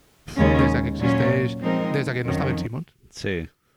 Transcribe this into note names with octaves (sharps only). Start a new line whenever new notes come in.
D#2 C#3 G#3 C#4
A#2 F#3 C#4
F3 G#3 C4 D#4 A#4
F2 D#3 F#3 C#4